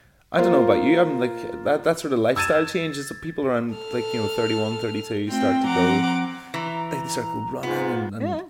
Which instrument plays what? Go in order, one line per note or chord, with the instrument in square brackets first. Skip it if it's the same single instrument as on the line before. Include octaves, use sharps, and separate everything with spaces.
[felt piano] A#3 F4 C5
E6 G#6 A6 D#7 E7
[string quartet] A4 F6
A3 C4 F4 G5
F3 C4 F#5 A#5 D6
[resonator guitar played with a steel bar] E3 [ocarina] A#5
[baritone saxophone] G#2 [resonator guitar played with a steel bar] B3 [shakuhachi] F4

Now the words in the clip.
I don't know about you, I'm like that that sort of lifestyle change is that people around like you know 31, 32 start to go, like they start to go running and and, Yeah.